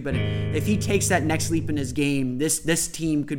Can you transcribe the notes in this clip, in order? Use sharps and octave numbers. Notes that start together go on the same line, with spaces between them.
D#2 G#2